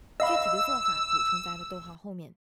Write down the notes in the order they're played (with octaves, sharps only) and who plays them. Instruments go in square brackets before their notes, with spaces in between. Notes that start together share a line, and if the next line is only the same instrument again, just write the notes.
[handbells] D#5 F5 B5 [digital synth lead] E6